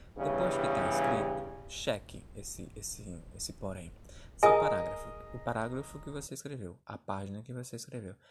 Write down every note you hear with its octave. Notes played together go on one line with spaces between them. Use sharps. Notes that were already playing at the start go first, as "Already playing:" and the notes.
G2 C#3 E3 G3 B3 C#4
G#4 A#4 D#5 G#5 D#6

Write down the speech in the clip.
Depois que está escrito, cheque esse, esse, esse porém. Seu parágrafo, o parágrafo que você escreveu, a página que você escreveu,